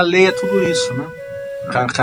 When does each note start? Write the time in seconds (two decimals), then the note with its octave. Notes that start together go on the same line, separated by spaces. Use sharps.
0.26 B4
1.17 C#5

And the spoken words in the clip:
leia tudo isso, né? Com,